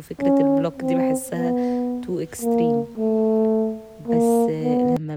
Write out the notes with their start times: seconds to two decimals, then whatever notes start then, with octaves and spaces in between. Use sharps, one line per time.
0.21 C#4
0.76 C4
1.31 B3
2.42 A#3
2.98 A3
4.07 A#3
4.63 B3